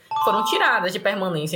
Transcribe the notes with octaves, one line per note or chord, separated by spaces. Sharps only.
A5
D6
C6
E6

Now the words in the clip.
foram tiradas de permanência.